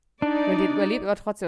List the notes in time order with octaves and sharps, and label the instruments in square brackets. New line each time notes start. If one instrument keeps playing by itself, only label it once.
[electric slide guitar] D4 [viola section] D#4 D5